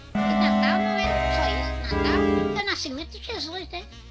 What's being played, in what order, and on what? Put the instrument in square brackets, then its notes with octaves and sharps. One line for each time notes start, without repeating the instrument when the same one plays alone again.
[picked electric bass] G#3 [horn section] C4 D4 [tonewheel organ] E5 F#5
[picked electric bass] C2 [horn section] C4 D#4 G#4
[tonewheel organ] F2 D3 G#3 [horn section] E4 G4 F5